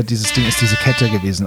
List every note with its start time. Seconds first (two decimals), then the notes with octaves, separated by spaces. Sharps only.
0.25 D4
0.35 E4
0.45 F4
0.54 D4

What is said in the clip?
äh, dieses Ding ist diese Kette gewesen